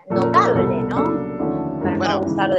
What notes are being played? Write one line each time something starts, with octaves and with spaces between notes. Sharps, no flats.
A#2 F3 A#3 C#4 A4
A#4
A4
A#4
C2 B2 G3 A4
A#4
A4
C#3 F#3 A#3 D4 A4
D#2 D3 F3 A3 C#4
G2 E3 G#3 C#4 A#4
D#2 C#3 E3 G#3